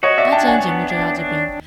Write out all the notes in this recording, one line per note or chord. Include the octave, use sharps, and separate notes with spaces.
F#4 C#5 D#5
D5 E5
D4 G5 A5
F#5 G#5
B3
D4
D4